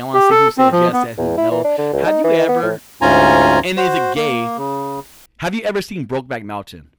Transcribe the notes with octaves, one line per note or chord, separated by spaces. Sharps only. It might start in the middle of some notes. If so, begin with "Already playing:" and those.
G4
A4
C4
F3
B3
E2
E4
E3
D4
D3
C#2
D#4
E3
B3
A2
D2 G#2 C#4 F4 G#5 A#5
F#4 C5
A#3
C#3